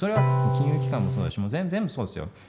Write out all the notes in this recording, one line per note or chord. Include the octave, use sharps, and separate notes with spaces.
C3 B4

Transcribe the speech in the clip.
それはもう金融機関もそうだしもう全部そうですよ。